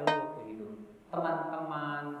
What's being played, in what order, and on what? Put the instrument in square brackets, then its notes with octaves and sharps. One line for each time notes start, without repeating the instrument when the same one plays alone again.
[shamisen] D#4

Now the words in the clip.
dulu waktu hidup teman-teman